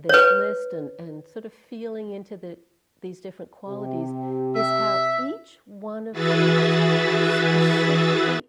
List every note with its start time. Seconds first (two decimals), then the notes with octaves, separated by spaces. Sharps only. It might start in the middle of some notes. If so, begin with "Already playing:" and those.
0.09 B4 C#5
3.68 C3 G4
4.55 E5
6.12 E3 F#4 G#4 B4 E5 A6